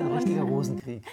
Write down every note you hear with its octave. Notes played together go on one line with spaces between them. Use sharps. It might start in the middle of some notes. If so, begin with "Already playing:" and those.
Already playing: F4
G3